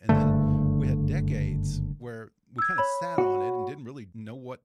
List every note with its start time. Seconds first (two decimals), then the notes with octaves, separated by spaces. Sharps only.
0.09 F#1 G2 D3 A3
2.58 E6 G#6
2.78 C#5 B5
3.18 F#4